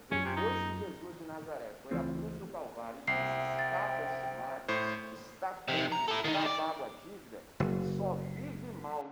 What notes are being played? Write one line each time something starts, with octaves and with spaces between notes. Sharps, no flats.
F#2 F3 C#4
C3
D#4
C#2 E3 F3 A3 C4
C2 C5 E5 G5 C7
A6
A2 C5
F2 C3
A#5
E4 A4
D#3 D#4
D5
F#1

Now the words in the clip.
Depois que Jesus de Nazaré foi à cruz do Calvário e disse: Está consumado, está feito, está pago a dívida, só vive mal